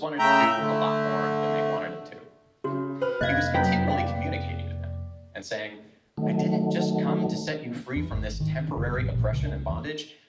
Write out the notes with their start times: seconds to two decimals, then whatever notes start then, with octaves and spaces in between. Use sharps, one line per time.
0.19 C#3 A3 E5 G5 A#5 G6
0.60 D3 A3
2.64 C#3 F#4
3.01 B4 F6
3.21 F2 C3 A#3 D#5 F5 F#6 G#6 A#6
3.54 F#2 B3 B4 G5 A#5 B6
3.88 D5 F5 G5
6.17 D#3 F#3 A3
7.96 E2
8.11 G#1
8.40 D#3
8.77 F#1
8.98 A#1
9.15 A#1
9.33 C#2
9.69 E2